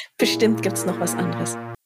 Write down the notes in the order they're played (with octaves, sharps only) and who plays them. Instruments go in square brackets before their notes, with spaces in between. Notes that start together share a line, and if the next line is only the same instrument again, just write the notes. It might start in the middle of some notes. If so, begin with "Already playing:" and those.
[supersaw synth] A#2 [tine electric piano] G3 E4 G#4